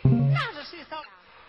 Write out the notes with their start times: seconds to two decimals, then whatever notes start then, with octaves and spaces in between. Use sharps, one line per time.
0.05 C3
0.12 A#3
0.19 C#3